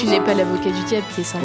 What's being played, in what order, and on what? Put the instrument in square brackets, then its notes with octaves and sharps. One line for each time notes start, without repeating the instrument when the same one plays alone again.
[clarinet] D4 [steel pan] E4 F#4 G#4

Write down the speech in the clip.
tu n'es pas l'avocat du diable, t'es sincère.